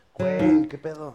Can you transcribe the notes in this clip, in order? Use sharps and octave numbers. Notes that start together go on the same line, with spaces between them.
F#3
D#2